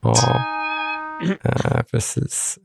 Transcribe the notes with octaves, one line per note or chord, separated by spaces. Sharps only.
D#4 G#5